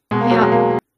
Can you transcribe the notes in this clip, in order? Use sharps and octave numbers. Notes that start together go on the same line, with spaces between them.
B2 G#3
A#3
E2 F#3
G#3
B2 A#3